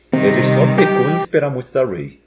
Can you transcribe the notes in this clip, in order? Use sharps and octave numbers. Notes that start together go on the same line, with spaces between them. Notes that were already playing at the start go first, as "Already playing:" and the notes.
C3 D#3 G3
G4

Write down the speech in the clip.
Ele só pecou em esperar muito da Rey.